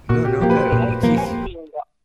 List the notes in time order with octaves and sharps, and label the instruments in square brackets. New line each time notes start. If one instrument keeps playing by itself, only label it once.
[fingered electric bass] A#2 [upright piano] F#4
[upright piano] G4
[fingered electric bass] F3 A#3 [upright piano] G4
[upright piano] B4
C5
[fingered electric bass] A#2
F3 A#3